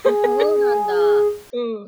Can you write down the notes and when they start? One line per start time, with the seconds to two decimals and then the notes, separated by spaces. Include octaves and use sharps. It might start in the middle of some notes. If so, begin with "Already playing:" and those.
0.05 G#4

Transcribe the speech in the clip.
そうなんだ。うん。